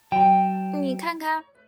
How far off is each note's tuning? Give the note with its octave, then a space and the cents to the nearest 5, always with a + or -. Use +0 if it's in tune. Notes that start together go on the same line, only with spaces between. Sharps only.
F#3 +35 G5 +0